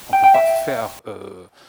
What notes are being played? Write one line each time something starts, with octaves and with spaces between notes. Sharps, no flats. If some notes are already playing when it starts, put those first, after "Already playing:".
G5
G5
E5